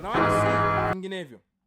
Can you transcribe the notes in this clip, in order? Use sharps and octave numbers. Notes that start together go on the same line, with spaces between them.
A1 G#2 E3 G#3 G#4
G#4
F#4